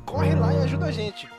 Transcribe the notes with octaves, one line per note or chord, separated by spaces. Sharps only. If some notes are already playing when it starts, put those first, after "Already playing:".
F#2 D#3